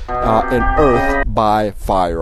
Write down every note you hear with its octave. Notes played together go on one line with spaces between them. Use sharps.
B2
C3
G4
G4
D#5
C#3
B5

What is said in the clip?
uh, and earth by fire.